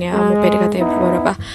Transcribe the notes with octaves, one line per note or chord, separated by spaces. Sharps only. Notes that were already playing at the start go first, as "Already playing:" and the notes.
G#3
B3 D#4 E4